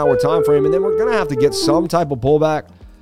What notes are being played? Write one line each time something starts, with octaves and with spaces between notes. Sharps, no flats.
B4
A4
A4
G4
A4
A4
G4
E4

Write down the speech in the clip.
hour time frame, and then we're gonna have to get some type of pullback,